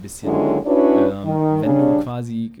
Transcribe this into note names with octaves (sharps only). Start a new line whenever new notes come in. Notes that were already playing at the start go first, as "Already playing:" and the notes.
D#2 D3 F#3 G#3 C#4 E4
C#4 D4 E4 F#4 B4 C#5
D#3
G2 C#3 C#4 D4